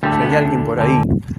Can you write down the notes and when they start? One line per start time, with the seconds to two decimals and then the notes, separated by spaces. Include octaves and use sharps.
0.03 D2 D3 G3
0.12 A3
0.22 B3
0.31 D4
0.78 D2 D3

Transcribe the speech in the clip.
Si hay alguien por ahí